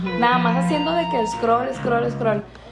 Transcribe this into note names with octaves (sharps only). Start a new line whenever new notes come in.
B4
F3
A#5
A#2
C#2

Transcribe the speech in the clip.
nada más haciendo de que el scroll, scroll, scroll.